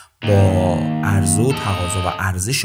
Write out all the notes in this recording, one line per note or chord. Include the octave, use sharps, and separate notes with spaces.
D#2
A4 D#5